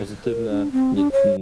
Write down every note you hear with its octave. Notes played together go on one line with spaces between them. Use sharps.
A#4
D4
C4
D4
C#5